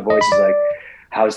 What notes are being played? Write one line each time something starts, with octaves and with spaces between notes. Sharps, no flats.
D#5
B5
D5